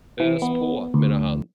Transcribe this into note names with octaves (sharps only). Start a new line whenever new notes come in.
E3
B3
D2